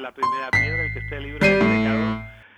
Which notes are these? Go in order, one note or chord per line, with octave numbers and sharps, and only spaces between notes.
C6
G#1 B6 C7
G3 C7 D#7
A2